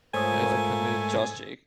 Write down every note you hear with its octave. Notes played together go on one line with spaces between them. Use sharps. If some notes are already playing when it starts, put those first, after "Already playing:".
G#2 A3 F4 A#4 C5 C#5 G#5 D#6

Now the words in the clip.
guys But that come in. Josh can- Jake.